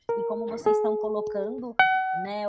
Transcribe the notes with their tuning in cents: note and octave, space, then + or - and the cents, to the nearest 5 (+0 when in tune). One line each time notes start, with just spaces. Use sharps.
A#4 -5
G#4 +40
F#5 +30